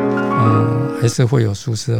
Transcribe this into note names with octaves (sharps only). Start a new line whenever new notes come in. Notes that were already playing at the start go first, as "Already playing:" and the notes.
Already playing: B2 G#3 C#4
F6
C#6
D#3 A#3 C#4 D#6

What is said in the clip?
呃，还是会有疏失。